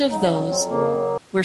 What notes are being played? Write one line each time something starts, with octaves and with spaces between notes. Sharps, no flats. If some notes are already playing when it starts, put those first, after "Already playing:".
Already playing: C#3
F#3 D#4
F2 C#4
F2 C4
C#3 A#3
F#3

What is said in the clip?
of those were